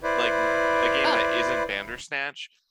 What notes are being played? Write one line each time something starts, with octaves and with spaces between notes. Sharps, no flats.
E4 B4 C5 D5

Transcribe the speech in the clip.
like a game Oh. that isn't Bandersnatch.